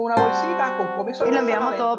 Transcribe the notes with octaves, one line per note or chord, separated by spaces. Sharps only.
G3 C4 F#4 C5 F#5 A5
E4 A#4 B4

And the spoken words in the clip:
una bolsita con cómics Y lo enviamos todo